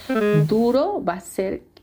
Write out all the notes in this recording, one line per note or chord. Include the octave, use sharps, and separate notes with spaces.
C4
A3
G#3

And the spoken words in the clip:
duro va a ser